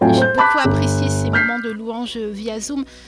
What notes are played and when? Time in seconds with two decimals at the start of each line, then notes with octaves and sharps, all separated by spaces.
0.01 F2 A2 F#3 F4 G5 G#5
0.17 C5 G6
0.38 A5 B5 D6 F#6 B6
0.64 G1
1.33 F6 G6 B6 C7